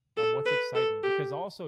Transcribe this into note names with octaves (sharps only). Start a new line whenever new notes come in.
A4
B4
A4
G4